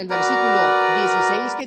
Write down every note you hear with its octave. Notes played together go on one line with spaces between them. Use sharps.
F#4 A#4 B4 D5 A#5